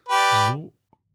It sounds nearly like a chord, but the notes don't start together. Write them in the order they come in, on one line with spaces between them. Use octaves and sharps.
B4 G4 D5